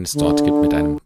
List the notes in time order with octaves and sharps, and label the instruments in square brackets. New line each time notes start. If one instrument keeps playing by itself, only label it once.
[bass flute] D3